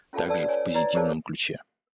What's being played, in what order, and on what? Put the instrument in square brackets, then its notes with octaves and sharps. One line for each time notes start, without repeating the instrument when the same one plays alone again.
[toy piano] C#4 F4 A4 F5 A5
A4 B4 D5 A5 E6
C#5 G#5
E4 B4 D5 A#5
G#4 A#4 C5 C#5 F5 A5